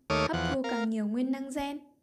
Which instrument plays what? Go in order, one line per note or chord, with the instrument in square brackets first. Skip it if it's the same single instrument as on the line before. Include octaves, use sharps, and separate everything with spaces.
[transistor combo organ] D#2 A3 C#5 D6 D#6 F6
E2 F3 F#5
A#4 F5